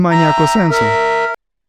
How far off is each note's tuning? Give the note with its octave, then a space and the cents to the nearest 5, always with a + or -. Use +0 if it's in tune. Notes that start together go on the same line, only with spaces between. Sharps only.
E5 +10 G5 +0 A#5 +0
A#4 -10 E5 +0